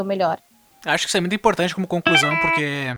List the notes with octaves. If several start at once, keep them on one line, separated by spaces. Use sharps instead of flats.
E4
G5
E5
E4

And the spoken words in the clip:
o melhor. Acho que isso é muito importante como conclusão, porque